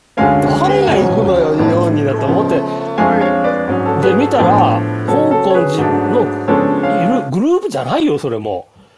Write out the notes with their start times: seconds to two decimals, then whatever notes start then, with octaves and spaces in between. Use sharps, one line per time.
0.17 D2 D3 G#3 C#4 F5 G#5
0.88 C#2 C#3 F#3 C#4
1.58 A2 F3 B3 D4
2.27 C#3 F3 B3
2.98 F2 F3 G#3 D4 F5 G#5
3.21 C#5 F5
3.44 B4 D5
3.68 G#2 F#3 C#4
3.85 A4
4.03 G#4 B4
4.20 A4
4.38 A2 F3 B3 D4
5.08 C#3 F#3 C#4 A4
5.31 A4
5.50 C#5
5.55 G#4 B4
5.78 G#2 F#3 A3 D4
6.48 C#3 F3 G#3 B3 D4 A4 C#5
6.83 C#5 F5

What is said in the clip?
誰が行くのよ日本にだと思って。はい。で見たら香港人のいるグループじゃないよそれも。